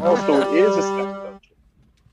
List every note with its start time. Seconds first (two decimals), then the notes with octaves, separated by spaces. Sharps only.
0.02 G3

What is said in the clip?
Also, it is a sex dungeon.